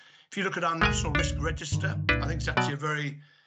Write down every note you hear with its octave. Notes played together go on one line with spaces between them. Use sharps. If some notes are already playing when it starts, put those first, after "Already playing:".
A1 D#2 B2 G#3 A#4 G#5
A#1 D#2 D4 C#5
G2 D3 D#3
C2 A#2 D4 E4 B4
B2 F#3 D5